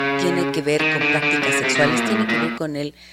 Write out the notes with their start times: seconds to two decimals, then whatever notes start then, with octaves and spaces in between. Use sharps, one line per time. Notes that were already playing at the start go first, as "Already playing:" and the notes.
Already playing: C#3
0.80 D#3
1.01 D3
1.22 D3
1.42 C#3
1.64 C3
1.75 C3
1.85 B2
1.96 A#2
2.07 A2
2.29 A#2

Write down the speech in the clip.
tiene que ver con prácticas sexuales, tiene que ver con el